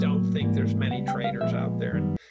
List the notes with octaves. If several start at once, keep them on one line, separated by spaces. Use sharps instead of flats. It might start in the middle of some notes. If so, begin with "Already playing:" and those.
Already playing: A2 F#3 A#3
G#2 E3 G3 A#3
C#2 B2 G3 B3 F#5
G5
F5
A#2 F3 G#3 B3 E5
F#2 D#3 G3 B3